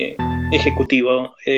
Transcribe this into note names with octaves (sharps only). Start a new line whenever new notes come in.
E2 B2 A5 A6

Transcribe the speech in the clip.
ejecutivo